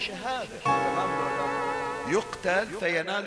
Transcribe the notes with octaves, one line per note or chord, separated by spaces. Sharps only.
C2 A#3 C#4 A4 B4 G#5 A5 C#6